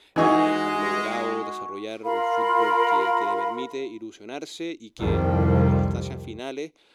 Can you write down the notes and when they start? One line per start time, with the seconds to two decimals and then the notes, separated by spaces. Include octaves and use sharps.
0.16 E3 G#3 D#4 F#4 G#4
2.04 F4 A#4 F5 B5
5.00 C2 F2 D#3 F3 G3